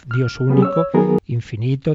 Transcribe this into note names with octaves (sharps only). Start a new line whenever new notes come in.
F6
F#3 G3 B3 C#4 G4 G#4
C#5 E6
D#3 F#3 B3 F#4 G#4 A#4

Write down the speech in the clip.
Dios único, infinito,